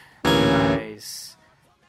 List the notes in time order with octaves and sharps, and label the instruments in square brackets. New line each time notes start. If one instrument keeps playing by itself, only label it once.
[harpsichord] A1 A#3 G#5 [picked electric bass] D2 [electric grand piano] E3 [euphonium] C#4